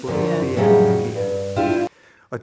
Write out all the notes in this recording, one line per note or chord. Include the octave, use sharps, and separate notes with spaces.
F#2 D3 F3
F2 A2 C#3 F#3 G3 A3
G2
G3 D4 E4 F4 G4